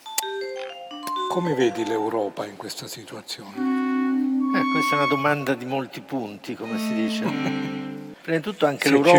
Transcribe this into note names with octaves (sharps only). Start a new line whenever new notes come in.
A5
G4
C5
G5
F5
D4
C6
F#4
A5
B4
F5
A5
C4 D4 F#4
C#6
A3 D#5
D3 G3 C4